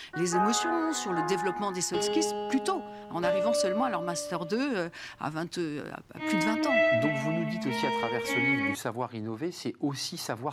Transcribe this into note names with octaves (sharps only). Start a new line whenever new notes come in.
F#4
G#4 C5 D#5 F#5
B3
F4 G#5
G#3
D4
D#4
E5
A3
A#4
C#4